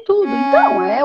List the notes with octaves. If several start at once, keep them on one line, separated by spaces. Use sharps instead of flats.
C#4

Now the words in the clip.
tudo. Então, é